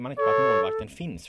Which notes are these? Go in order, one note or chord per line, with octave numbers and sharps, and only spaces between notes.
A4 C#5